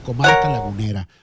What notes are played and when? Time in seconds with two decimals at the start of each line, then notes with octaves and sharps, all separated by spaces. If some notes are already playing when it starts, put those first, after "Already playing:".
0.24 A#4 C#5 F#5